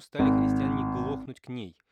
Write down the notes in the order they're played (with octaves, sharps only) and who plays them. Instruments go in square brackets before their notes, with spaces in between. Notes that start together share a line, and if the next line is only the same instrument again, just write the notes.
[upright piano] G#1